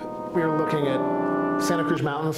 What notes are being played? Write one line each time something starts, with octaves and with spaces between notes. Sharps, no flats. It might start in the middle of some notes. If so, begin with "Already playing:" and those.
Already playing: C2 A#2 F3 G#3 B3 D#4
D#4
F2 C#3 E3 G3 D4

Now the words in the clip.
We were looking at Santa Cruz Mountains.